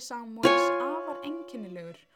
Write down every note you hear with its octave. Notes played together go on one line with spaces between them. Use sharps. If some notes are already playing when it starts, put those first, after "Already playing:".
F4 C#5 G#5